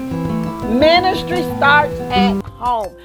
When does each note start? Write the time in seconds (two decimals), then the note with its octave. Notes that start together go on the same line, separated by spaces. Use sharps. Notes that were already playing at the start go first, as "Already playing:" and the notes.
Already playing: C4
0.11 E3
0.29 A3
0.46 E4
0.63 B3
0.80 E4
0.96 B3
1.14 E3
1.31 B3
1.48 A2
1.65 E3
1.82 E3
1.99 B3
2.16 G3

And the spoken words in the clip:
Ministry starts at home.